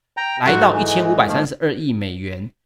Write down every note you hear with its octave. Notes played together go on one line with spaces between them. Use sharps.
G5 A#5
G#2 F#3 A3 F#4
E3 G#3
D#3 F3 A#3